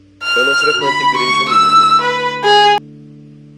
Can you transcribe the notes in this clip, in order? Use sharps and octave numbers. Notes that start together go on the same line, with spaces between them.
F6
B5
C#6
E6
B4
G#4